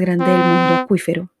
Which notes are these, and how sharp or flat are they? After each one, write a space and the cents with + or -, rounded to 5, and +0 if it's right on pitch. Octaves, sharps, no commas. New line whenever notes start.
C4 -30